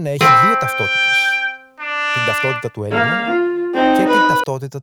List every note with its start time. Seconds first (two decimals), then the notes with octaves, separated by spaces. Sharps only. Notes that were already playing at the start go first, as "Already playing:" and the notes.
0.21 C4 B5
0.62 G5
1.80 D4
2.91 A#3 F5
3.31 F4
3.74 C4 D#4
4.08 B4